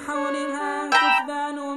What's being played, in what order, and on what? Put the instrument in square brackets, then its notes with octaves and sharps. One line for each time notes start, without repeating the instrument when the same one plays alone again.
[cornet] C#5
G4
[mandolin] G5 A#5 [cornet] B5 [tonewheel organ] E6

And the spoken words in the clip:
حولها كثبان